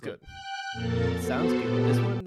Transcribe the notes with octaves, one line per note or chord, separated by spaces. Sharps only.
G5 F#6
F2 A#2 A4 A#4 A5
B3 F#4 A4 C5
A#2 B3 G4 A4